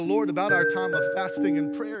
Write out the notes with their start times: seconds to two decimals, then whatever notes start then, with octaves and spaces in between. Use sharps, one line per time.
0.06 D4
0.49 A#4 G6
0.93 C#5 F#6
1.37 D4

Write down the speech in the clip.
Lord about our time of fasting and prayer.